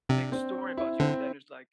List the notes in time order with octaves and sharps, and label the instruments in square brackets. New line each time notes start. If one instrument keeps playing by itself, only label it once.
[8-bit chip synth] C3 [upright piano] D4
[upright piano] C4
E4
[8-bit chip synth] D3 [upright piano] C4